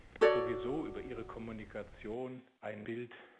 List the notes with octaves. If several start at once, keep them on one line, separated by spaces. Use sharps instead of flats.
F#4 A4 C#5 D5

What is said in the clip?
sowieso über ihre Kommunikation ein Bild